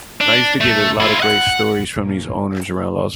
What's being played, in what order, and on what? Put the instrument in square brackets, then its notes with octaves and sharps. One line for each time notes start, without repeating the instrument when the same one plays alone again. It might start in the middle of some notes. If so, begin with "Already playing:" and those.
[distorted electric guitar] D4
A3
E4 F4
D#5 F#5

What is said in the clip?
And I used to get a lot of great stories from these owners around Las